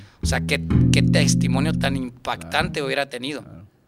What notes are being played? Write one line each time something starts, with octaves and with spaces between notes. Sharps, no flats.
E2
E1 F3
D#3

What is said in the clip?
O sea, ¿qué, qué testimonio tan impactante hubiera tenido.